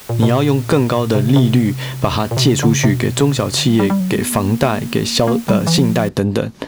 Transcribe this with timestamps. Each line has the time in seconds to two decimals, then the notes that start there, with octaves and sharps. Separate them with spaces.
0.09 A#2
0.23 B2
0.36 A#2
0.94 A2
1.05 B2
1.15 C3
1.25 C#3
1.36 C3
2.21 A#2
2.31 A#2
2.37 C3
2.42 B2
2.53 C#3
2.63 D3
2.74 C#3
2.83 C3
2.94 B2
3.47 C3
3.58 D3
3.68 G3
3.79 G3
3.90 G3
4.00 F#3
4.11 G3
4.21 B3
4.32 A#3
5.16 B3
5.27 A#3
5.48 G3
5.59 F3
5.67 E3
5.75 F3